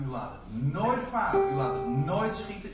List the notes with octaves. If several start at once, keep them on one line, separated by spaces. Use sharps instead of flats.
G4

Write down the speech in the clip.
u laat het nooit varen, u laat het nooit schieten,